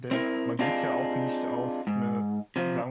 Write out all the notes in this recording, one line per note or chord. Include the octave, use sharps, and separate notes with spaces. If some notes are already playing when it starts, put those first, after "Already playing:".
C4 E4 A#4
C4 D4 D#4 F4 G4 G#4
G#2
C3 F3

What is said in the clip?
denn man geht ja auch nicht auf eine sagen